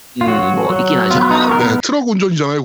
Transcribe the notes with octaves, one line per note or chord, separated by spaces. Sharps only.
F4
F#3 F#4
F#3
B3 F4
D#4
B3 A#4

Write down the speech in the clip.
음, 뭐 있긴 하죠. 네, 트럭 운전이잖아요.